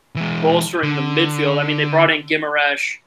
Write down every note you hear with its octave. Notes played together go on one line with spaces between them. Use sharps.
E3 G#3
D3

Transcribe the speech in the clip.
bolstering the midfield i mean they brought in Guimaraes.